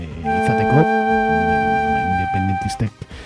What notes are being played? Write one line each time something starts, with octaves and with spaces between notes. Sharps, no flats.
A3 G5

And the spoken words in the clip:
izateko, independentistek